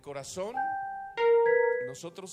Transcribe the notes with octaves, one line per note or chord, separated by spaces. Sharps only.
G5 G#5 G6
A#4 C7
B4 G#6 B6